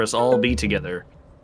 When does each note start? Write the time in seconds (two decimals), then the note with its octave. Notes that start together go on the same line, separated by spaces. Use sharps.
0.19 A4
0.32 A3 B4
0.48 D2
0.66 D3